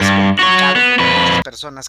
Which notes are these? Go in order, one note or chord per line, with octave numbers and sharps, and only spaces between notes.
G2
F#4 C#5
B3
F2 B4